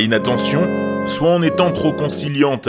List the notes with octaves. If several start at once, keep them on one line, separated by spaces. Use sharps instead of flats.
F#2 C#3 G#3 C5
F#2 F3 G#3 C#5
C5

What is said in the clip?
inattention, soit en étant trop conciliante